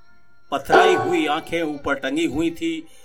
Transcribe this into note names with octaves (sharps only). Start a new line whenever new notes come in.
F#4 A4 G5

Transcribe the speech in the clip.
पथराई हुई आँखें ऊपर टंगी हुई थी।